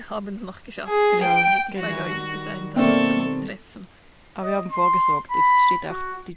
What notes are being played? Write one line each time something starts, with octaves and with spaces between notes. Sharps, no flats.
G#4
G5
D#3 G3 F#4
B2 A#3 C4 A4 D5 E5 C#6
D#5
C6
B5
F#4